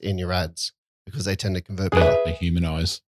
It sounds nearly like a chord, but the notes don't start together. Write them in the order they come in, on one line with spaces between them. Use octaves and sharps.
G#4 B4 E5